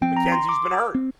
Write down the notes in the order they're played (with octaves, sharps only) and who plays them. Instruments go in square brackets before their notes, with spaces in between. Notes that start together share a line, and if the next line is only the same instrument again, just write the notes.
[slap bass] F3 C4 [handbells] G5
[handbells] A#5
C6
D6
[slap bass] C4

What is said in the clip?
McKenzie's been hurt.